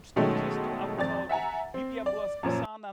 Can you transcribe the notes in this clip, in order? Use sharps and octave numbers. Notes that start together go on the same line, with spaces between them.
B2 D#3 F#3 G#3 A3 C#4
G#1 F2 D5 A6
E5 F#5 G#5 A#5
C4
D5
F#2 A#2 F3 C#4